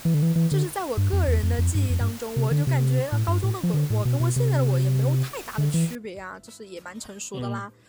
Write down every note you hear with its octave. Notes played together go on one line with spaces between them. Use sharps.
E3
D3
E3
E3
D3
G2
F2
E2
F2
F2
G2
F2
G2
C3
D3
C3
A2
G2
A2
F3
D3
A2
B2
B2
C3
D3
E3